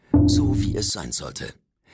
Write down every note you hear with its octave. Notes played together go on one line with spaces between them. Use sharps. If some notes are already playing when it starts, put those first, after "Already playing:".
D#1 F2 A2 D4